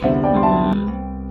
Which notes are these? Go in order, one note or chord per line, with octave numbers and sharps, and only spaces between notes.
E2 D3 G3 C5 E5
D5 G5
C6
E5 A5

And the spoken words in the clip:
嗯，